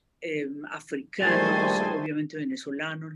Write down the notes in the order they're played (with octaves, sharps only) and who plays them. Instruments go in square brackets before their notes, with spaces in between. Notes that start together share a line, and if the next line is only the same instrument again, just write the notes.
[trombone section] A#1 G3 A3 [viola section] D#3 C5 G#5 [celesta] A6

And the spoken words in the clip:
em, africanos, obviamente venezolanos.